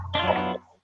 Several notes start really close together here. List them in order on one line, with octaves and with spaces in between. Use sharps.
D4 F4 F#3 E4 B3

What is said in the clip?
a